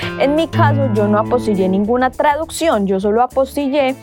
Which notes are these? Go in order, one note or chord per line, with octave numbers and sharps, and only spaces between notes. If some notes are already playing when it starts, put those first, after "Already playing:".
F3
A2